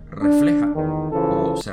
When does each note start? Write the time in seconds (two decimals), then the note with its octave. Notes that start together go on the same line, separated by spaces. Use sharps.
0.21 D4
0.75 E2 D#3
1.10 C#3 E3 F3 A4